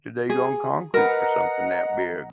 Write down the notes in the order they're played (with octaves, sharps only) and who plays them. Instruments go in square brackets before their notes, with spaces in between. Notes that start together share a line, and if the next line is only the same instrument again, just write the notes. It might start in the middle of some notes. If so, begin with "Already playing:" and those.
[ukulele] G#4
[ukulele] A#4 B4 [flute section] D#5 F#5 A#5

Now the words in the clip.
the daggone concrete for something that big.